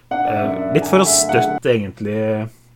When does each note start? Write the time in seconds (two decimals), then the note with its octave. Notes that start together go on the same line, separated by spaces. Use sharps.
0.11 D4 F#5
0.26 D5
0.35 E5
0.43 F#2
0.58 E5
0.74 D3
0.82 G#5
1.06 A3 E5
1.29 F#5
1.38 D3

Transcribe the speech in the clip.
uh, litt for å støtte egentlig